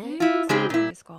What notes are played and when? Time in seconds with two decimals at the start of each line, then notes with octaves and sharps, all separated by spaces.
0.20 E4 F4
0.49 C#3 G#3 C4 D#4 G4 G#4
0.70 A#2 E4